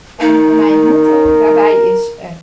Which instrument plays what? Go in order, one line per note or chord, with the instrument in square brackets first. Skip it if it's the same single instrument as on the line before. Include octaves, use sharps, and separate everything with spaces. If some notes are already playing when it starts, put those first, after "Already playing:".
[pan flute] D#4 [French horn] A#4